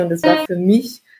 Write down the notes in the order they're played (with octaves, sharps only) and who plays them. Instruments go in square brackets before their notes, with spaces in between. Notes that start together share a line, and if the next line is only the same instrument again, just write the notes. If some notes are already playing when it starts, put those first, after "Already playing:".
[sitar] D#4